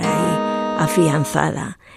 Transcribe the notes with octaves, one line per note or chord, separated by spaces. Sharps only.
G#3 A#3 B3 D#4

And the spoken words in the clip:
ahí afianzada